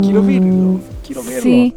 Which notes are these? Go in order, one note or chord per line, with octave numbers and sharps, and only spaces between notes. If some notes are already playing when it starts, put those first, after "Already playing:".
Already playing: G3
F#3